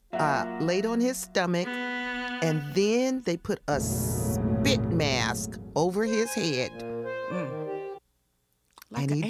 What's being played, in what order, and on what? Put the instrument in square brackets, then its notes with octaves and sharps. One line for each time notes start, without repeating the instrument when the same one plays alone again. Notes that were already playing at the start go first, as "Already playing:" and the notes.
[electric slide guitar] F#3 [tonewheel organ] A#3 [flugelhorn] F4 [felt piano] E5 F#5
[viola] B3
[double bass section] G#1 E2 A#2 C#3 F#3 A3
[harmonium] C5
G#5
A#2
C5
D5
D#3
G4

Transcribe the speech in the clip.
uh, laid on his stomach. And then they put a spit mask over his head. Like and an he animal.